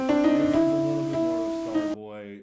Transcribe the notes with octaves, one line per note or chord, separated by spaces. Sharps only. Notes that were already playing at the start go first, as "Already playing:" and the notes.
Already playing: C4
D4
D#4
E4
E4
D#4